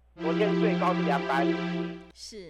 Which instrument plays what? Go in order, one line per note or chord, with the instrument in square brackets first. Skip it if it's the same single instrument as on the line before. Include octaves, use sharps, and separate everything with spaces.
[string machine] F3 E4 G4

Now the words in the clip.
昨天最高是两百五十一，是。